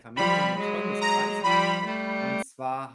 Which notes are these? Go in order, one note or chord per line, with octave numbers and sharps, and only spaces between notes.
F3 G3 B5
F#3 G#3
A#5
F3 G3 B5
G3 A3